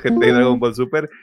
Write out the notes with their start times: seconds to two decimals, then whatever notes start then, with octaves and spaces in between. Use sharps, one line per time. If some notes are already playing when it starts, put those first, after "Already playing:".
0.10 A#3
0.17 F4
0.24 A4
0.31 B3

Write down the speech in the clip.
GT y Dragon Ball Super,